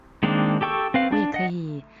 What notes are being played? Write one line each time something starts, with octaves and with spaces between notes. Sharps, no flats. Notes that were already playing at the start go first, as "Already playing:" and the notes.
D#3 G#3 A#3 C4 D4
G4 A4 G5 C#6 E6
C4 B4 F5
D4
D#5 F#5